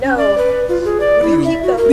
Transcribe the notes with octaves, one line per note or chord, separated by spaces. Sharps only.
C#4
D5
B4
F4
G#4
D5
E4
E5
F#4
A#4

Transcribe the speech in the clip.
no. What are you you? keep the. what are